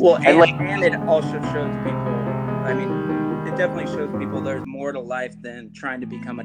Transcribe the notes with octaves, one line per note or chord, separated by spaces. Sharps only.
D3
D2
D3
G#3
G#3
D3
C2
G#3
C3
G#3
C3
G#3
G3
D#3
D#3
D#3
C4
F2
G3
G#2
D#3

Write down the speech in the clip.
well, and and, like and it also shows people. I mean, it definitely shows people there's more to life than trying to become a